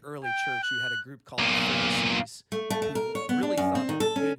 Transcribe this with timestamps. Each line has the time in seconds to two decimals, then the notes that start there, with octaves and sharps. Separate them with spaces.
0.24 G5
0.63 F#6
1.39 B1 A#2
2.52 A3
2.70 A3
2.82 A3
2.95 A#4
3.15 C#5
3.29 B3
3.43 D4
3.57 F#2
3.75 C4
3.89 D#3
4.00 A4
4.16 C#4